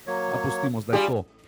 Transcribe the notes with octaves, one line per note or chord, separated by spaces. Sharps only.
F#3 A#3 C#5
G3 F4 G4 G#4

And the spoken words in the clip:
A pustimo zdaj to.